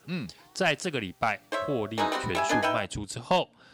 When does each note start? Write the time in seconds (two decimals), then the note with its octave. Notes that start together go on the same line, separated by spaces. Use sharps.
1.52 C5 C#5 E5
1.98 E3 F#3 G#3 D#4
2.12 G3 B3 C4 F#4
2.35 G3 E5 G#5
2.49 B3 D4 D#5 G#5
2.63 D#4 B4 E5 G5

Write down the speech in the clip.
嗯，在这个礼拜获利全数卖出之后，